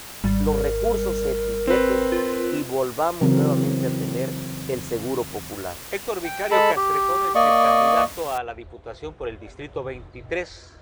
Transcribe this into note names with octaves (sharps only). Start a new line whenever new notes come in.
G#1 G3
A#4
C4 B4
F4
C#3 E3 F#3 C4 A#4
G5
G#3 A4 A5 B5
G4
A#3 D5 D#5 C#6